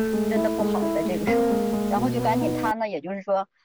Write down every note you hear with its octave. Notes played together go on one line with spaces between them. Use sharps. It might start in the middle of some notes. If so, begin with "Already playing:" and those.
Already playing: A3
G#3
E4
G#3
E4
G#3
A#3 C4
G#3
G#3
B2
B3
D#4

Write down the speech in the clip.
真的不好的这个时候，然后就赶紧他呢，也就是说，